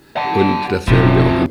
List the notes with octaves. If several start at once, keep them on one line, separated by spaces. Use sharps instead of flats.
F#5 A5
D1 B1 C3 F3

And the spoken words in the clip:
und das werden wir auch in